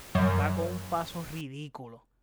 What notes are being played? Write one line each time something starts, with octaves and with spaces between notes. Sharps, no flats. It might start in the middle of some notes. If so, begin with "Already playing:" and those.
F#2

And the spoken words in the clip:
va con un paso ridículo.